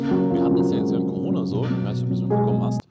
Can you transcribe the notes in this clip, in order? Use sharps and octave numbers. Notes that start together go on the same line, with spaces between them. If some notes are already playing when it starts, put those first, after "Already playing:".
Already playing: C#3 A#3 A#4
F#3 F#4
C#3 F3 F4
F4
F#3 F#4
C#3 G#3 G#4
F#3
C#3
F#3
B2
F#3
B2
F#3
B2 G#3 G#4
F#3